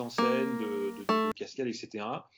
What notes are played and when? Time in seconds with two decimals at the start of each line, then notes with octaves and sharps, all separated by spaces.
0.18 A#3
1.09 A3